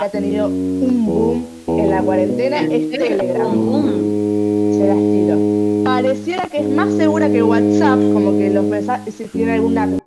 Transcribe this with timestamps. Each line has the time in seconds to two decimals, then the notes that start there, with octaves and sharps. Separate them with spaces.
0.14 F#2
1.06 E2
1.67 E2
1.98 G#2
2.29 B2
2.59 D#3
3.21 B2
3.52 A2
3.82 G#2
6.58 G#2
9.34 F#2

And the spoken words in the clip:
que ha tenido un boom en la cuarentena es Telegram. Boom, boom. Se las tiro. Pareciera que es más segura que WhatsApp, como que los mensajes, si tiene alguna